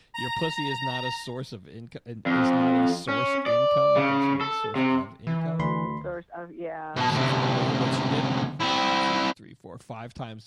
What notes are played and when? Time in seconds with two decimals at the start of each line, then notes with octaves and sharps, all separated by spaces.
0.14 A#5
2.26 F2
3.09 C#4
3.46 D5
3.96 C#3
4.41 A4
4.76 C3
5.27 E3
5.59 D2 B5 C6
6.98 B2 A5
7.12 D2 C3
8.61 C4 E4